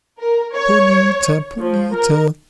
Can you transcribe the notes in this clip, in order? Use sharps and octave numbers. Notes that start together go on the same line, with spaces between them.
A#4
C#5
F3
A#4